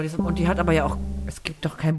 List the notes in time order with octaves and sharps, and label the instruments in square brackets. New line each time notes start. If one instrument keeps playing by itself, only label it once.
[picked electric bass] C#2 G3